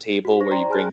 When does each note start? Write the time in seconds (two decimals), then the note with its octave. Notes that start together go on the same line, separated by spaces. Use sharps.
0.25 F#4
0.40 D#4 C5 C#6 A#6
0.51 D5 G5 A#5 C6
0.70 G#4 G#5 A5 B5 F6 F#6